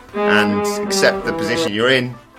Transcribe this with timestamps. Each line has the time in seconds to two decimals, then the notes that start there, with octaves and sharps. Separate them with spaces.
0.15 G#3
0.51 G#3
0.87 G3
1.23 E3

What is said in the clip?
and accept the position you're in.